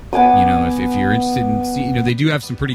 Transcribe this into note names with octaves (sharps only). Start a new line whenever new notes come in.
B3 G#5 D6 D#6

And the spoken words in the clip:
you know, if, if you're interested in see, you know, they do have some pretty